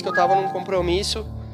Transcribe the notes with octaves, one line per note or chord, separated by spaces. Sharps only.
G#5
D#6
G#6
G5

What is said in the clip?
que eu estava num compromisso,